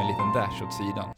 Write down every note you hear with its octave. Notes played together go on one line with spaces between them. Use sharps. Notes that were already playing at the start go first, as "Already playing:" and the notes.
Already playing: A#2 F#3 A5 A#5
C6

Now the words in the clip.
en liten dash åt sidan.